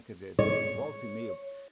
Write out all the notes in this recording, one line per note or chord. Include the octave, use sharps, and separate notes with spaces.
C#5